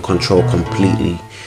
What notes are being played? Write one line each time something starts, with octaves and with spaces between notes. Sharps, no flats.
B2 D#3
C#3
B2 D#3
C#3
A2
A2